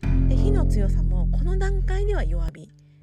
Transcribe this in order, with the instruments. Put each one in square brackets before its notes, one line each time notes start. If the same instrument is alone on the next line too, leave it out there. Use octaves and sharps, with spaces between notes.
[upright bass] F1 F2